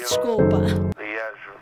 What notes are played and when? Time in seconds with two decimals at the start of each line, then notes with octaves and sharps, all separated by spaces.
0.11 B4 D#5
0.38 F#1 F#2 D#3 A4 C5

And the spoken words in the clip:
eu desculpa. Reajo